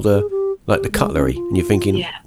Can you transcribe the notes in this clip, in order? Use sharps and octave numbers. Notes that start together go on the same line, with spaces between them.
G#4
G4
G4
G#3
C#4
F4